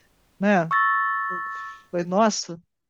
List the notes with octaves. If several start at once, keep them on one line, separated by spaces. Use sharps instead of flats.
C#6 E6 A6 A#6